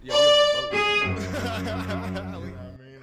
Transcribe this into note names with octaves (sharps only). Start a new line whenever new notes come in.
D5
G#4
F#2